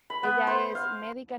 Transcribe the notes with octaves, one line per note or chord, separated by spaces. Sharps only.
B5
B3
C5
F5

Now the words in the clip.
Ella es médica